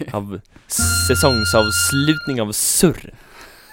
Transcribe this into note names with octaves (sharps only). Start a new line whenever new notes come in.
F2 A#3 F6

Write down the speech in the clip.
Av, säsongsavslutning av surr.